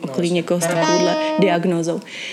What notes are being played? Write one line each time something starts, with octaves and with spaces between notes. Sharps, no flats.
E3
F3
E3
D#4